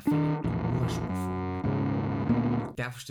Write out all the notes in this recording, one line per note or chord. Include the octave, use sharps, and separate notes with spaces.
D#3 D4
A#1 E2
F#2
D#1 G#2 C#3
D2 A#2 A#3 B3